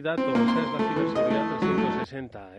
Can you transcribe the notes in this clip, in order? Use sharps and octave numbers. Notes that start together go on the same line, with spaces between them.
C4
A#3
C6
A3
E3
D#5
A3
F#3
A3